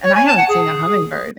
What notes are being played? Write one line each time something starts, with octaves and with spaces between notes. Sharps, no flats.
C#5
G#5
A5
F#5
G#4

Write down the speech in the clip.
and I haven't seen a hummingbird